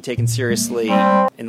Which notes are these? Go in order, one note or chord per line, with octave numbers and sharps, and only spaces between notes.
A#2
G#3 A#3
G3 C4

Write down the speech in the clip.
taken seriously in